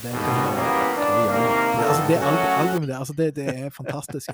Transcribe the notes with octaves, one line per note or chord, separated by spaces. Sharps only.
D#2 B2
E3 G3 A#3 B3 C#4
D4
C3 D#3 A#3
D3 D#3 B3 A4
F#3 A3 C#4 F#4